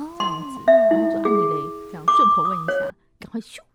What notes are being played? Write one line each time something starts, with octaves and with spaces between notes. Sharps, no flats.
C6
E5
E4
G#4
D6
D#6
C#5